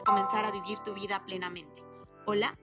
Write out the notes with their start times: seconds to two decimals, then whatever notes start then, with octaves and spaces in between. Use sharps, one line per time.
0.06 G5 C6 E6